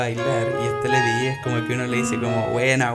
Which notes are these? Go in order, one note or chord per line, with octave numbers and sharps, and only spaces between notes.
F4 C#5
G#4
G#5 A#5
D#4
A#3 B3
F#4 E5